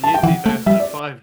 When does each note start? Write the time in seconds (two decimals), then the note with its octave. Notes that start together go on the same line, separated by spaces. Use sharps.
0.04 A5
0.14 G5
0.23 E3 F#5
0.46 A3
0.66 G3 E5
0.80 D5